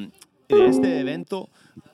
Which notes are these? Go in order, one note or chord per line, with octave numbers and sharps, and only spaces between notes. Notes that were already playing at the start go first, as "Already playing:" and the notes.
G#4
F#4
C4